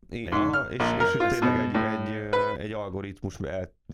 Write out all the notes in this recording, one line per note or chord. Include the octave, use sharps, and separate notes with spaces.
G#2
F6
A#1
A#4
F4
B2
A2
B4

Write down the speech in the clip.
Igen, aha, és, és ez, hogy tényleg egy, egy, egy algoritmus el